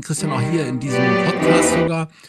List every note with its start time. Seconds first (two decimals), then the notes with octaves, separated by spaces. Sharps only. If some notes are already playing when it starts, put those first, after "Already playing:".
0.16 D#3 G3
0.86 A#2 F#3 B3 G4 D5
1.39 D#2 E3 C4 D#4 G4 B4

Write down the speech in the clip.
Christian, auch hier in diesem Podcast sogar